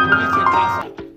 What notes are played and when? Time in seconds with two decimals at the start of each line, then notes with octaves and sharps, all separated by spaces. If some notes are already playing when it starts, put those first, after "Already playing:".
Already playing: F2 D#6 G6
0.12 F6
0.33 D6
0.46 C6
0.53 A#5